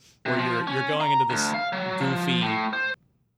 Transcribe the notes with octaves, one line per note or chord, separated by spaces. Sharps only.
C3
F3
C#4
A#5
D2
F5
F#3
F3
A2
C5